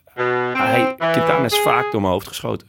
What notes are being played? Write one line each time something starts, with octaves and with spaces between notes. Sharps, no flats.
B2
C4
E3
G#4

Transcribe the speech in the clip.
hij, Quintana is vaak door mijn hoofd geschoten.